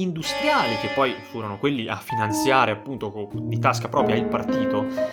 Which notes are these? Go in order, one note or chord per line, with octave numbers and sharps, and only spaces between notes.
C#4 D4
A5
D#4
A#2
D#2 G#3 A3 F#5
C4
D#5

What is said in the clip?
industriali, che poi furono quelli a finanziare appunto di tasca propria il partito,